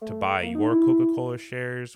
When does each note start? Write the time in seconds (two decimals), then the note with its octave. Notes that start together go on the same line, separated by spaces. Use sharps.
0.01 A3
0.42 A#3
0.55 D#4
0.69 E4
0.82 E4